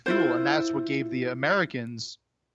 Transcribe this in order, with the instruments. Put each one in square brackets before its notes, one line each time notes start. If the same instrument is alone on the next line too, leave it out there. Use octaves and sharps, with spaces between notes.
[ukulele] E4 F4 C5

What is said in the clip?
fuel, and that's what gave the Americans